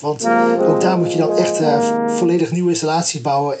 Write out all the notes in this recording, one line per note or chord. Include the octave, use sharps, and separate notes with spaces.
C3 F3 G#3 A#3
G#3 C4
A#2 F3 G#3
G#3
C3 D#3 G#3 A#3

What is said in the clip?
Want ook daar moet je dan echt uh, volledig nieuwe installaties bouwen.